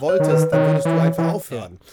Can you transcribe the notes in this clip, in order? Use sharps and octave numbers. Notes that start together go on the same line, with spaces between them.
C#5
D#3
B4
D#3 C#5
E3
E3